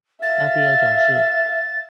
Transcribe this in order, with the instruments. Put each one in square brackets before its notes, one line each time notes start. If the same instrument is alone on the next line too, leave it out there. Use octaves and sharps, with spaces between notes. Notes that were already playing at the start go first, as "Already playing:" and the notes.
[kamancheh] E5 F5 [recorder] A6